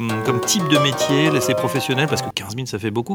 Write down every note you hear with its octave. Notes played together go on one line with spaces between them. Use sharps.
A2
F#3
A2
F#3
F#2 D5
D#3
D#5
F#3
G#2 D#5
G#2
F3
D#3
E2
C3